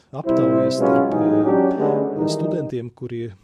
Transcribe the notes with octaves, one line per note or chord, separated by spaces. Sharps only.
C3 G3 E4 C5
B2 F#3 G#3 B3 C#4 F4
G#2 E3 F#3 D#4 G4 G#4
F#3 C#4 D4 G4
D3 G#3 A3 B3 C#4
D#3 E3 G3 D#4